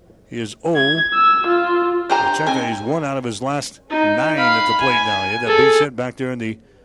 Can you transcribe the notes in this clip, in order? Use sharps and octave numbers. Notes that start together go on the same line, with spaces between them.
G#6
E6
F4
D4 G4 C5 G#5 A#5 C6
C4 D#4 G#5
D#4
F5 B5
G#5
G#4 A4